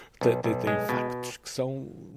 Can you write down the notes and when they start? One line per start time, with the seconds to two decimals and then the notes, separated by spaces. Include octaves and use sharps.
0.21 B1
0.44 B1
0.67 G#3
0.89 B2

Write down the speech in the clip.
tem, tem, factos que são